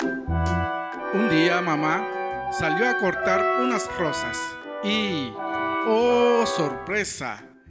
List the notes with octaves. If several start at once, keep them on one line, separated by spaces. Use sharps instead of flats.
E4 B4 D5 F#5
D4 F#4 B4 D5 G5
B3 F#4 C#5 G5
F#4 C#5 G5
F#4 C#5 E5
B3 E4 B4
D4 G4 B4 D5
E4 G4 D5 F#5
B3 E4 G4 C#5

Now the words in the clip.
Un día mamá salió a cortar unas rosas y, ¡oh sorpresa!